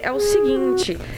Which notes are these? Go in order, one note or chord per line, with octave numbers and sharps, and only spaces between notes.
G#4
F#4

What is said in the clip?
é o seguinte: